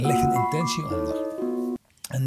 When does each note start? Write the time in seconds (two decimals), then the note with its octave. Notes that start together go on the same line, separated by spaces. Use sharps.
0.05 A#3 F4 F#4 F#5 E6
0.36 B5 C#6 C7
0.61 D6
0.90 D#4 E4 A4 C#5
1.11 D#5
1.38 B3 F4 F#4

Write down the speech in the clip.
er ligt een intentie onder. En